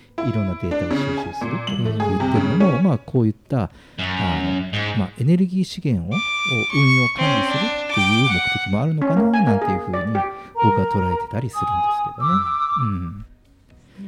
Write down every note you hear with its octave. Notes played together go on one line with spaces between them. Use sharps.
E4
D4
C#3
G#5
A#2
F#7
A3
G#4
C3
C#3
C#4
F#2
G#2
D6
C#6
C4 C#4
D4
G5 D6
F#5
C#4
A#3
G#5
A#3
G#4
D5
G4
A#4 A#5
G#5 D#6
D6 E6